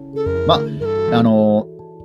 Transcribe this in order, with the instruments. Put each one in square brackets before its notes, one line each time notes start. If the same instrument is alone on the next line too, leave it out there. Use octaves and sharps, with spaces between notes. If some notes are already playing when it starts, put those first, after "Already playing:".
[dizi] A4
[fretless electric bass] F2 [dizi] A#4
[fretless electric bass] D3 A3
[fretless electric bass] G2 [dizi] A#4
[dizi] A4
[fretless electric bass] E3 G3 C4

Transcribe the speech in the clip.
まあの